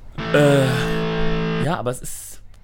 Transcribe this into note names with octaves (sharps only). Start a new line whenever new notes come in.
E3 A3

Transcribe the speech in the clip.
Äh, ja, aber es ist.